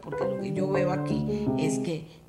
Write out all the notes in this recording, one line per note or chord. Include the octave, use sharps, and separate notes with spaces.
B4
G3 C5
G3
D3
D3 C5
D3
D2
G#3
C3
G#3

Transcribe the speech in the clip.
porque lo que yo veo aquí es que